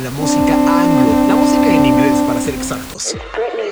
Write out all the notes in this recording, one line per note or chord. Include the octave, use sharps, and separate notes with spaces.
C4 D4